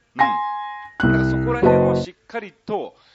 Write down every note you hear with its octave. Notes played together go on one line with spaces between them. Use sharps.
G#5 C6 A#6
C2 F#6
F#1 F#4 B4 C5 D#5 A5